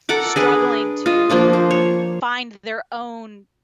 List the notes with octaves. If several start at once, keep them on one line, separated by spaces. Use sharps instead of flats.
A4 A#4 F#5 D6
D4 G#4 B4
F4 D#5
F3 A#3 D4 F4
C5
C#5